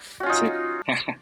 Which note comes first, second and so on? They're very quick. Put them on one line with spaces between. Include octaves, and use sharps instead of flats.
F#4 C#4 F4 D#4